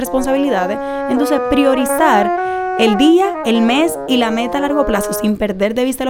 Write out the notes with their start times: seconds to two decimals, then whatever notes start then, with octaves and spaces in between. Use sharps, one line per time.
0.05 F3
0.15 F#3
0.26 F3
0.35 F#3
0.45 F3
0.63 C#4
1.15 A#3
1.21 B3
1.73 D#4
1.79 C#4
1.89 C#4
1.99 F4
2.08 F#4
2.22 F4
2.37 F#4
2.86 G#4
2.95 F#4
3.24 F4
3.34 D#4
3.44 C#4
3.49 D#3
3.54 F3
3.68 C#3
3.83 D#3
3.95 C#3
4.07 D#3
4.41 F3
4.55 F#3
4.69 G#3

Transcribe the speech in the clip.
responsabilidades, entonces priorizar el día, el mes y la meta a largo plazo sin perder de vista el